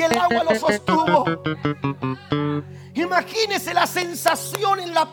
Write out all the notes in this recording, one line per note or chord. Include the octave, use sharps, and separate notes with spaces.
A#3
A#3
A3
G#3
F#3
F3
E3
D#3
D3
C#3
C3
D3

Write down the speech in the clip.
el agua lo sostuvo. Imagínese la sensación en la